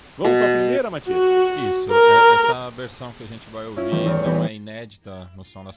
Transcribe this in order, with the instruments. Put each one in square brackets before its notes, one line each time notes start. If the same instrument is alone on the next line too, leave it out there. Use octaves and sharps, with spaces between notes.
[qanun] B2
[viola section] F#4
A#4
[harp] C#4 E4 F4 E5
D#3 E3 G3 A3 B3
E2 B3 C#6 F6
E3 B3 C4 D#4 G4 B4